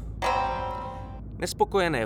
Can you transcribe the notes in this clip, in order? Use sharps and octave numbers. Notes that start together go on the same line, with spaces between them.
F#3 G3 C4